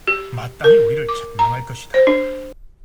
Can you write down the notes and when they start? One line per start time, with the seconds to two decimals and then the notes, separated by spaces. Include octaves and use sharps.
0.08 G4
0.64 A#4
1.09 D6
1.39 A#5
1.94 C5
2.07 D4